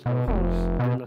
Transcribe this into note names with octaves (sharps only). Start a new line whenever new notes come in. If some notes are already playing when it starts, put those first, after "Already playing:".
B2
F1
B2